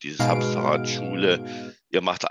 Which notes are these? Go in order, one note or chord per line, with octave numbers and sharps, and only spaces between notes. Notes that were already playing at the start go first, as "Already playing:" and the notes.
G#2 B2 G#3 F5 D7